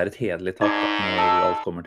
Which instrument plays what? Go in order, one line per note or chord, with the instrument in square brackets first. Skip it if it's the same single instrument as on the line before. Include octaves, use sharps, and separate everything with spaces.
[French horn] G#2 [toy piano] D#4 D5 D6
[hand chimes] A5 [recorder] E6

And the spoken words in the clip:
er et hederlig tap, da, når alt kommer